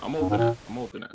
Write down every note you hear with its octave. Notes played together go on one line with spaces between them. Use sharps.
F#2
G#2
A#2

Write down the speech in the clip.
I'm hoping that. I'm hoping that.